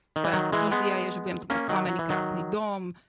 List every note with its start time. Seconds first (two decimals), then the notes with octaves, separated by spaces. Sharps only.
0.16 D#3
0.24 E3
0.33 D#3 F#3
0.52 E3 G#3
0.71 G#3 B3
1.50 A#3 C#4
1.69 D#3 F#3
1.88 F#3
1.99 E3
2.10 D#3 F#3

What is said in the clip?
tvoja vízia je, že budem tu mať slamený krásny dom,